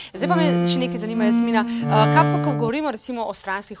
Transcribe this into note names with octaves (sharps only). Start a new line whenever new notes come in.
F3
A#3
D3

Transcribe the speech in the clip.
Zdaj pa me še nekaj zanima, Jasmina, uh, kaj pa, ko govorimo recimo o stranskih